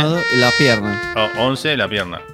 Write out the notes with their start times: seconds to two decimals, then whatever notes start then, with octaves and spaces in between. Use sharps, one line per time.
0.17 A#4
0.82 F4
1.16 F4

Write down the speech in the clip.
más dos, en las piernas. 11 la pierna.